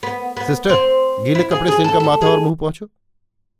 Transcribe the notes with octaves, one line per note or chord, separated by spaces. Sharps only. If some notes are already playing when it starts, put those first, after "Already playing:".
B3
B3
C4
E4
G#4
G#4
A4
A4
G#4